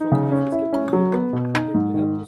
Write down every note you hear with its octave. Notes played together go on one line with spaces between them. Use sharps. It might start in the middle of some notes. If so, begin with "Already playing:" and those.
Already playing: D#4
C#3
C#4
E4
C#4
F#3
B3
B2
D#4
G#2
D#3